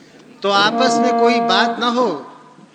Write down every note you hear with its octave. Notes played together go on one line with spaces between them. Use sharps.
A#3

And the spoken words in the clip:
تو آپس میں کوئی بات نہ ہو،